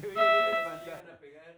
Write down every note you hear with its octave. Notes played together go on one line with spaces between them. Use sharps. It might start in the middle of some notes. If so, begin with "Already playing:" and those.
E5